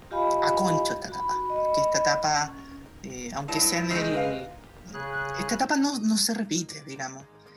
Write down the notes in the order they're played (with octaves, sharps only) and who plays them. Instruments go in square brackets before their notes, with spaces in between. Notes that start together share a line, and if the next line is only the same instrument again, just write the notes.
[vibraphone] F4 G4 D#5 F5 G#5 B5
F#4 B5
D#5 B5
C#4
[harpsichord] G2 F#3 [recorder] E4 [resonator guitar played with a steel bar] A5
[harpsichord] C3 G#3 C4 [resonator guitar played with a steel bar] D#3
[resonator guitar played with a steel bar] F#4 F5 [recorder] B4
[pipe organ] C#3 G#4 F#6